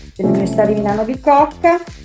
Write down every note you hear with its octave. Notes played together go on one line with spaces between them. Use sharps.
C3 F3 A3 C#4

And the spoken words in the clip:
dell'Università di Milano Bicocca,